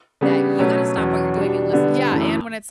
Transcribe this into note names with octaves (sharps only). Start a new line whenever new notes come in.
C#3 G3 B3 D4
B2 F#3 A3 C#4
E2 B2 F#3 C#4
B2 G3 D4
D3 G3 B3 D4
F#2 E3 A3 E4